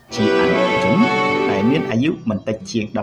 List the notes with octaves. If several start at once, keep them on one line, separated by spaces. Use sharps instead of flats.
B2 F#3 C#4 E4 G4 B4
A4 C#5
D3 G3 B3 F#4 A4
G4